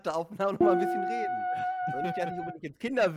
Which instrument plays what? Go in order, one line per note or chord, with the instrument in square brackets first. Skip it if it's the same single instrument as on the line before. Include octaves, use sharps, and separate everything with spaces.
[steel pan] F4 [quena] F#5